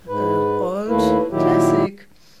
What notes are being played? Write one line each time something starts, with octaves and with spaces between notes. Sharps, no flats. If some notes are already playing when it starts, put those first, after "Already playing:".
G#2 B4
D#2 A3 A#3 E4 B4
A#2 D#3 F#3 E4 G4